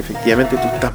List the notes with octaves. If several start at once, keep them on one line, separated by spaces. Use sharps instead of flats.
A#3
A3
E3
F#4
F#3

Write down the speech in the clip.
efectivamente tú estás